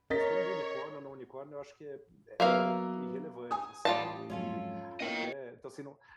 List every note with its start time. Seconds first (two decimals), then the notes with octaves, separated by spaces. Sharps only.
0.10 C#4 A#4 C#5 D#5 A6 B6
2.40 F#3 A#3 B3 E5 F5
3.51 G#5 D#6
3.85 G3 F4 A5
4.30 F2 G#2 F#3 C#4 F4 A4
5.00 A#3 B3 E4 D#5 G5